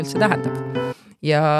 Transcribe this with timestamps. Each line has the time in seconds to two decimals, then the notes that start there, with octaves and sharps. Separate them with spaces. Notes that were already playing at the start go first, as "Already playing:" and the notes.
Already playing: C#3
0.16 C3 A4
0.45 C3
0.75 C3 B4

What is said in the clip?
üldse tähendab ja,